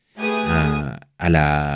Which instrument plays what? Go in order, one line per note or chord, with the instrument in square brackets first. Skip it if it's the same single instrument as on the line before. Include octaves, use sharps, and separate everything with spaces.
[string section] A3 G#5 D#6 [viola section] G4 G#4 B4